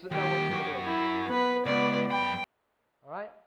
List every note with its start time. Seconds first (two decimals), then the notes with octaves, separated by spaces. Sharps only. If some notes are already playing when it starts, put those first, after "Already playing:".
0.11 D#2 G3 G4
0.50 F#2 F#4
0.84 E4
1.27 B3 B4
1.66 C#2 B3 D5
2.11 F#2 G5 B5